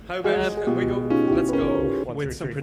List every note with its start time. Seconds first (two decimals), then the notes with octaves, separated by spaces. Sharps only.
0.24 G#3 F#4 G#4
0.57 G#4
0.67 B2 F4 G4
1.10 C#4 D#4 F4
1.28 G4
1.31 E4 F#4
1.49 B4
1.53 C#4 G#4 A#4
1.68 C#5
1.74 A#4 C5